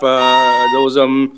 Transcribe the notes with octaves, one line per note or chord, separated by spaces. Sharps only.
A#5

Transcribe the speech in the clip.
Uh, there was a,